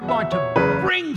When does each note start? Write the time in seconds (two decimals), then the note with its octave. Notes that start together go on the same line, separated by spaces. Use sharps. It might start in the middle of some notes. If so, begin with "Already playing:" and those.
Already playing: E2 B2 B3 F#5
0.08 E5
0.32 C#5
0.56 F#1 E2 C#3 B4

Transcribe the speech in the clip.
going to bring